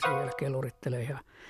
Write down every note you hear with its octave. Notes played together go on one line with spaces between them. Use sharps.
B4 C5 F5 F#5 C#6 D#6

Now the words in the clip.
sen jälkeen lurittelee ja